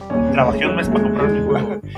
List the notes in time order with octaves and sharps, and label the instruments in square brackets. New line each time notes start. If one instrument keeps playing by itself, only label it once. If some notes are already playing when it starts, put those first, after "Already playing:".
[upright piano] D#2 [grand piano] C#4
[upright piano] C#3
[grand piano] A3
[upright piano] G#3
[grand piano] F#3 [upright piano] C#4
[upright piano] D#2 [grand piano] A3
[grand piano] G#3
[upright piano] C#3
[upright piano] E2 [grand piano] G#3
[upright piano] B2
[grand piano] G#3
[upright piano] A3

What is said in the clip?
trabajé un mes para comprar mi juego?